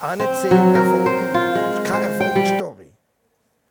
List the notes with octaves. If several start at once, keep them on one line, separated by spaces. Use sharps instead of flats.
C4
F#3
A#4
C5
F4
G#3
C5
G5
G3